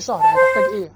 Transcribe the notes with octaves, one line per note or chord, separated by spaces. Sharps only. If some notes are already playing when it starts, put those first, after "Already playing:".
A5
C5